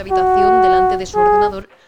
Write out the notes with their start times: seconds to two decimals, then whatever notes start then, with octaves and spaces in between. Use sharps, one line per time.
0.11 F#4
1.14 G#4